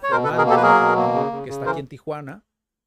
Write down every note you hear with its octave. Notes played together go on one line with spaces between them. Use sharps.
C#5
B2 A#4 C5
A4 B4
B2
G#4 A#4
A#3 G4 A4
B4
F#3 G#4 A#4
B2
A#3
C#3
C#3
C#3
E3 A#4 C5